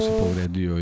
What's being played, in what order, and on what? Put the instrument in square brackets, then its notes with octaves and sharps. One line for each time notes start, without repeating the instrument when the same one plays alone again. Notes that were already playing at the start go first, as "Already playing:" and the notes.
Already playing: [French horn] A3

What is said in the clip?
se povredio